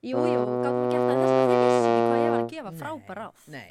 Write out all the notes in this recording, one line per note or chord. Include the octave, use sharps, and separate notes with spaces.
B2
B2
C3
B2
A#2